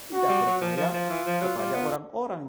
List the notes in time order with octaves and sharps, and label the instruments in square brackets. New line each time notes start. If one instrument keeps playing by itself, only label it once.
[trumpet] F#4
[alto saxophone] G3
F#3
F3
[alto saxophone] F3 [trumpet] F4
[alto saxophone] F3
E3
F3
F#3
G3
B3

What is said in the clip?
tidak percaya kepada orang-orang